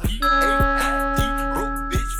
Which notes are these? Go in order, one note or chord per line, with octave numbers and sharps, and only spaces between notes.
C#4 E6 G#6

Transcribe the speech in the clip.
P-A-I-D, broke bitch